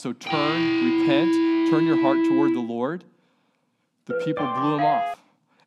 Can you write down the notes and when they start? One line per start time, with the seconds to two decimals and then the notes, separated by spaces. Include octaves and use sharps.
0.27 E4 G5
4.10 B4
4.37 D5 G5 C6
4.57 D6
4.79 G#4 F5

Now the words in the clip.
So turn, repent, turn your heart toward the Lord. The people blew him off.